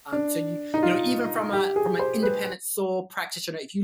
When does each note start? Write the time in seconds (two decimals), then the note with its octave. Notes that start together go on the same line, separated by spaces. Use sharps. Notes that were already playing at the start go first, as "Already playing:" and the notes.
0.12 D4
0.74 D#4
0.83 F4
1.53 G4
1.76 G#4
1.99 C5
2.23 B4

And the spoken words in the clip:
Um, so you, you know, even from a, from an independent sole practitioner, if you